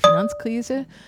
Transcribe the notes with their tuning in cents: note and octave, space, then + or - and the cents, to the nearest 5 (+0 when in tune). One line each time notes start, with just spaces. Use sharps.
D5 +0 D#6 +0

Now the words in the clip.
Finanzkrise,